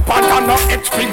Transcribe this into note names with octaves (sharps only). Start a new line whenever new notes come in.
G4